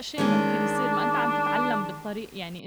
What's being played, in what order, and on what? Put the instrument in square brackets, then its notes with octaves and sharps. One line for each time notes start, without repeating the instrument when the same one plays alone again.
[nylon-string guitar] D#3 G#3 C#4 [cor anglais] D4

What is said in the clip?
شيء ممكن يصير؟ ما أنت عم تتعلم بالطريق يعني